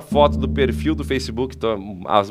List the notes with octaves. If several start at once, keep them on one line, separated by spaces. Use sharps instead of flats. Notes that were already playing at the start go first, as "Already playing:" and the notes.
D#2 A3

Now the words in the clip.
foto do perfil do Facebook. As